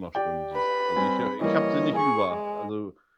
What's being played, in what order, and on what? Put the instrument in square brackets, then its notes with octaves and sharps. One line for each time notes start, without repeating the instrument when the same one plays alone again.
[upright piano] G4 D5 G5
[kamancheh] B4 B5
[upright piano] G3 C4 G#5
[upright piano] E3 G3 A#3 [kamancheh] C#5 D#5
[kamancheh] G#4 C#6 [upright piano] G#5
[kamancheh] G#3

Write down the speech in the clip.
noch schwimmen siehst. Also ich, ich habe sie nicht über. Also